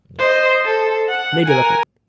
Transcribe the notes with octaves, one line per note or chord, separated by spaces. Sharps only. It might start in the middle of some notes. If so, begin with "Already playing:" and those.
C5 D#5
A4
F#5
A#4 G#5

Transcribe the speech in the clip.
like maybe leopard,